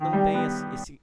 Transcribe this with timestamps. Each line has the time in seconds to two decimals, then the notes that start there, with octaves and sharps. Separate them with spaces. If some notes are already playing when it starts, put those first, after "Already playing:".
Already playing: D#3 D#4
0.13 G3
0.34 B3